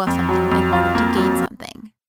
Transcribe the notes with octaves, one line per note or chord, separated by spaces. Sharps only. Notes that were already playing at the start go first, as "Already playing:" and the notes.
F2
F#3
F2
F4
A#3
F#3